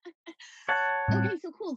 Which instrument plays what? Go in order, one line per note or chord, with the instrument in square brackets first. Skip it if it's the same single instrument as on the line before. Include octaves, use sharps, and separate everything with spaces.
[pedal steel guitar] C#5 F#5 A5
[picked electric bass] A2 G3 C4